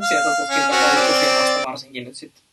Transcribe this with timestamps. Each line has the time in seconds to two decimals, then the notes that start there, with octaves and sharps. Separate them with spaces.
0.02 F5
0.50 C#4
0.72 C4 C#4 F#4
0.96 C4 D5